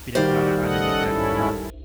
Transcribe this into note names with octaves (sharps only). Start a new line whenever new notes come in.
D#3 G3 F#4 G4 C5 D5 F5
C#3 A4 D#5 F#5
G#2 C#4 E4